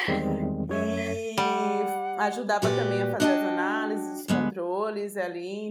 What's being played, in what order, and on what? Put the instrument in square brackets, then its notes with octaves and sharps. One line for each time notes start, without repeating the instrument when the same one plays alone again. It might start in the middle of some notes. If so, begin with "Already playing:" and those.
[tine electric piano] E2 D#3 G3 G#3 C4
F#2 C#5 E5
[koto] G3 [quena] F#5
[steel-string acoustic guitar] A#2 F#4 G4 B4 D5
D4 F#4 D#5 F#5 G5 A5
D2 G#3 B3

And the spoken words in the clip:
e ajudava também a fazer as análises, os controles ali.